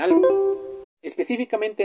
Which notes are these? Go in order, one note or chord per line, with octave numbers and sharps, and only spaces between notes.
E4
F#4
C5
G4